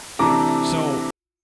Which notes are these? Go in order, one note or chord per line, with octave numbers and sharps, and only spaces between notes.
C3 E3 A3 D4 A#5 D6